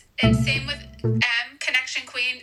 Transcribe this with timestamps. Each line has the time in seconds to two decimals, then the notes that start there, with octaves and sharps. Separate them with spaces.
0.23 C2 A#2 A3 E5
1.04 A#2 A3